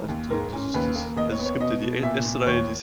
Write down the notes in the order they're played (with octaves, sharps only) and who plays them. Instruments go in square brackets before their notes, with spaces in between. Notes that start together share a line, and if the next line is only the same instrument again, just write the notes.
[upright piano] D#2
G#2 A#4
C#4
D#2 B4
A#3
D#2 D#5
C#5
B3
C#5
B2 D#5
B2
A#2 E5
A#2
D#2 C#5